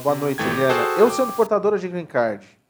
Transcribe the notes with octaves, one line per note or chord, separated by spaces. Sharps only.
C3
G#1 E3 A3 G5 G#6
G4
F#4 G#4 A4 C5 G5 A5
G5 D6